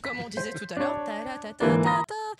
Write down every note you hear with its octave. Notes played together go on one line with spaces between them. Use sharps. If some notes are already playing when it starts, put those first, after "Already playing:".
B6
C5
D4 C#5
G#2 D3 E3 A#3
A#5 B5 D#6 A#6